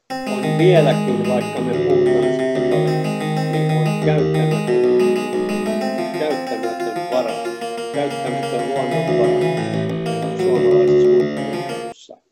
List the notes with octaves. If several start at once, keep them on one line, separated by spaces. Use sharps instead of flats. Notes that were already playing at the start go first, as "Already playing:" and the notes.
C4
G#3
D#3
D#3
G#3
G#3
A1
G#3
G#3
A1
D2
D2
C3
C3
C3
D2
D#3
C4
G#3
D#3
C4
D#3
D#3
G#3
D#2
D#2
D#3
G#3
B2
B1
G#3
G#3
B1
G#3
A3
C4
F3
F3
C4
C4
F4
F4
F3
C#4
A#3
F4
A#3
A#3
C#3
A#3
C#3
A#3
C#3
C#3
E3
D2
C#3
E3
A2
A1
A1
A#3
A1
F#3
D2
D2
D2
D2
D2
C#3
F3
A#3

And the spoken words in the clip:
on vieläkin, vaikka me puhutaan siitä paljon, niin on käyttämätön, käyttämätön vara, käyttämätön luonnonvara suomalaisessa huippuurheilussa